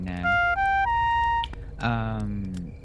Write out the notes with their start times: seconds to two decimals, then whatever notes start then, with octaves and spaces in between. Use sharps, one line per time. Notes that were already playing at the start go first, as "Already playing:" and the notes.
0.24 F5
0.56 G5
0.86 A#5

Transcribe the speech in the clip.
na um,